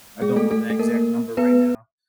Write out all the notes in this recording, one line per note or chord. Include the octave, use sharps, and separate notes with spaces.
G#3 G#4
A3 A4
A3 A4
A3 A4
A#3 A#4
B3 B4